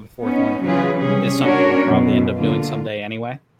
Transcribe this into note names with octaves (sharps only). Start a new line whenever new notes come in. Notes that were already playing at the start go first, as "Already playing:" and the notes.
B3 C#4 D#4
C#3 E3 F#3 F4 G#4 B4
C3 G3 C#4 G#4
C#4 D4 F#4 A#4 C#5
F#2 B2
D3 A#3 F4